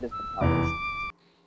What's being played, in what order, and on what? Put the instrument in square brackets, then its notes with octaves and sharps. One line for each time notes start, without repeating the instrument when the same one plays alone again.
[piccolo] E6
[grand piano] F1 E2 E3 [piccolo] D6